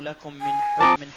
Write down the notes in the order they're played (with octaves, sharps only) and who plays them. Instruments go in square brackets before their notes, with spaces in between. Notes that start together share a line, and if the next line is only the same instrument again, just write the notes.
[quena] G#5
[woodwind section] F3 C4 D6 [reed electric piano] A5 A#5 D#6